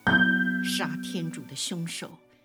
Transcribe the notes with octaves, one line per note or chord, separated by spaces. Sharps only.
F#3 B3 G6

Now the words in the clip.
：“杀天主的凶手，